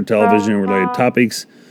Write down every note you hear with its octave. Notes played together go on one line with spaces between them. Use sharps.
A#3
B3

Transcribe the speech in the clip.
television, related topics.